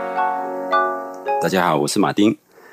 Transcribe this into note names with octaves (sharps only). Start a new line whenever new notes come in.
F#5 A5 C#6 F#6
E5 G#5 D6 F#6
G#4 C#5 G#5